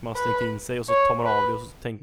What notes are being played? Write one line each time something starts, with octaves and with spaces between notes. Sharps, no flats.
B4
C#5
B4